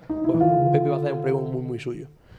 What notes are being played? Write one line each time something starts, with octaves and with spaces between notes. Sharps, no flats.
D#4
E4
E3
D#3 F4
D3
C#3
D#3
D3